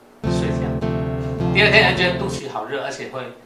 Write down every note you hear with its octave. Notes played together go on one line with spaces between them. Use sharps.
D2 C3 F3 A3
D2 C3 F3 A3
D2 C3 F3
D2 C3 F3 A3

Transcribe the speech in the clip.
睡觉。第二天人觉得肚脐好热，而且会